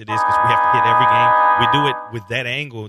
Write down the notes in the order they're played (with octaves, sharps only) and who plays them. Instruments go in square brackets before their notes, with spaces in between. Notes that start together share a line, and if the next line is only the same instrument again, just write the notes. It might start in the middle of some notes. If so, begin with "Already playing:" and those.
[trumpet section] B3 D4 D#4 D#5 G#5 B5